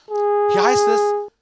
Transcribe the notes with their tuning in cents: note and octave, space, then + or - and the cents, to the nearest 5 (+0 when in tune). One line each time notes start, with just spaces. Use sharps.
G#4 -10